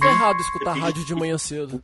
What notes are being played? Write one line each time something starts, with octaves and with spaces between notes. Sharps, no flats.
C6 C#6 G#6 A#6 C7 C#7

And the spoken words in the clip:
ferrado escutar rádio de manhã cedo.